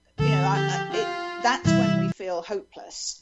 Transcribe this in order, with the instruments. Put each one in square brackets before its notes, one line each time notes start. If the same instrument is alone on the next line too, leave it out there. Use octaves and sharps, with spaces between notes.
[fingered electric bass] D3 F3 C4 [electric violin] A4
[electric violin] G4
F4
[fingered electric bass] C3 E3 G3 [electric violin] E4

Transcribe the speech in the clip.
you know, I, I, it that's when we feel hopeless.